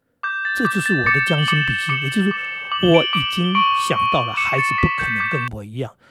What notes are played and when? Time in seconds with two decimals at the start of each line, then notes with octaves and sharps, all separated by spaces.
0.23 D6 G6
0.45 A6
0.65 D6 G6
0.86 A6
1.06 D6 A6 C#7
1.28 G7
1.38 F#7
1.48 D6 C#7 E7
1.89 D6 C#7 E7
2.31 D6
2.72 D6 F#7
2.83 G7
2.94 D7 F#7
3.13 D6 D7 F#7
3.44 G7
3.55 C#6 D7 F#7
3.96 C#6
4.37 D6 C#7 E7
4.58 A6 C#7
4.78 D6 B6
4.99 G6
5.20 D6 G6